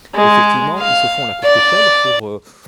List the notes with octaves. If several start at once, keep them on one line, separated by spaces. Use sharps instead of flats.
G#3
F5
D5